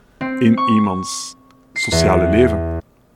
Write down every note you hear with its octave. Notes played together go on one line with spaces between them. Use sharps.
C4
C#6
C7
E2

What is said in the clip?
in iemands sociale leven.